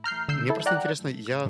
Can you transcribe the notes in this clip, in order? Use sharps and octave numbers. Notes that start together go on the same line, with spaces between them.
A#5 F6 G6 C7
D3 E6 G6 C7
E4 A4
D5 F#5 G5 A#5 F#6